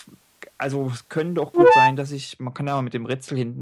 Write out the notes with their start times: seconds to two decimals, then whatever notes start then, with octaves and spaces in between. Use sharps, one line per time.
1.57 F4
1.63 B4
1.70 A5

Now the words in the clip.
also es könnte auch gut sein, dass ich, man kann ja mit dem Ritzel hinten